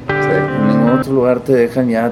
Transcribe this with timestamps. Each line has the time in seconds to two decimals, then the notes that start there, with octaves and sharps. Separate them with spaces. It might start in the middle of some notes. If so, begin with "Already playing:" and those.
0.09 D3 G4
0.48 C4
0.87 C4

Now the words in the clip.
Sí. En ningún otro lugar te dejan ya.